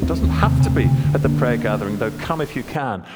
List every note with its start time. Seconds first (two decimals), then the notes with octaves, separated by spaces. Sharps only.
0.02 D#2 A3 C4
0.22 D#2
0.43 C3 A3 C4
0.64 C3
0.84 D3
1.04 D3
1.24 D3 A#3 D4